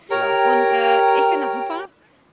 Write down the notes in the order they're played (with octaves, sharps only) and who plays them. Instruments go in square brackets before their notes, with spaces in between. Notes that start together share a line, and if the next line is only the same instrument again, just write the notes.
[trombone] G4 [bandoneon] A#4 C#5 A#5 [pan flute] G5